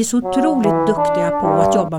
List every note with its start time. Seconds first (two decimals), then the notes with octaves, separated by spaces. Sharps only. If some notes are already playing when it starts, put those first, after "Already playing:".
0.23 F#3
0.64 E3
0.98 D4
1.42 G2